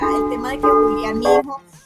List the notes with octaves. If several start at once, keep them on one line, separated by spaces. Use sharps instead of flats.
D4 F#4 A4
D4 F#4 A4
G#4 D5 F#5 A5 C#6